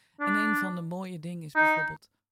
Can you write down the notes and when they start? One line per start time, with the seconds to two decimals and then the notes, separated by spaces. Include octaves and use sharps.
0.20 D4
1.55 D#4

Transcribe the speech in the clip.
En een van de mooie dingen is bijvoorbeeld